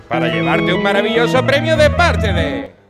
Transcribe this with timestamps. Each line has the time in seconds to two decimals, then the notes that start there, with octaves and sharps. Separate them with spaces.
0.13 E3 G5
0.23 E5
0.33 E3 C#6
0.43 D#6
0.54 G#3 C#6
0.75 G#3 B5
0.95 A#3 G#5
1.06 E5
1.15 E3 D#5
1.26 A#5
1.35 A#2 D#5
1.46 E5
1.56 A#2 G5
1.67 E5
1.76 E2 C#5
1.87 C#5
1.93 D#5
1.97 E2 E5
2.07 D#5
2.17 G#2 E5
2.28 G5
2.34 D#5
2.38 C#4 E5